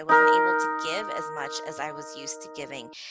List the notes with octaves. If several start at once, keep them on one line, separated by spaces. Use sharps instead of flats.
D#4 A#4